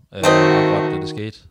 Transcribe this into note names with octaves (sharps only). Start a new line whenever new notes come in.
D#3 A3 C4 F#4 D#5